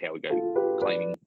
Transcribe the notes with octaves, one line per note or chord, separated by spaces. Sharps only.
F4 A4
G4 B4
B4 D5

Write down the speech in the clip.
how we go claiming